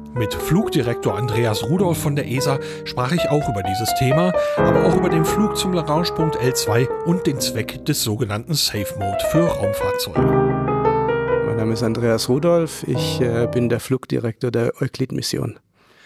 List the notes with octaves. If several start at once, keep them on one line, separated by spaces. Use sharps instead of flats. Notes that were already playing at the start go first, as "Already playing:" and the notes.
Already playing: D2
B4
G#4
G4
F#4
G4
G4
G#4
A4
A#4
G2 D#3
B4
A#4
E5
F5
F#5
F5
D#5
D5
C#2 C#3 E3 C5
A#4
F#4
G4
G#4
G#4
A4
A#4
A#4
A4
A#4
C2 B2 C5
C5
F5
E5
D#5
D5
C#5
C#5
B4
C#2 C3 D#3 G4
G4
G4
G#4
A4
A#4
B4
A#4
F#2 D#3 B4
C5
D5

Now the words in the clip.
Mit Flugdirektor Andreas Rudolph von der ESA sprach ich auch über dieses Thema, aber auch über den Flug zum Lagrange-Punkt L2 und den Zweck des sogenannten Safe Mode für Raumfahrzeuge. Mein Name ist Andreas Rudolph, ich äh, bin der Flugdirektor der Euklid-Mission.